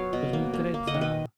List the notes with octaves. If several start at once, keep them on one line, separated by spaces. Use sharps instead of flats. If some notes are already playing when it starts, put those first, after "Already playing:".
Already playing: F#3 B3 C#5 F5
B2
A#3
A#3
A#3
D#5 F#5
D#3
B4 D#5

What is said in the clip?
2013,